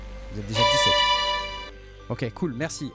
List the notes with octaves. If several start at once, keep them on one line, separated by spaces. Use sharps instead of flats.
D5 B5